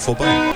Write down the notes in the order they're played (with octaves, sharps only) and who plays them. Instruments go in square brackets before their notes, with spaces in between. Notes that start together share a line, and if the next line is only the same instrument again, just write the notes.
[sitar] B3 D#4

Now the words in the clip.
vorbei.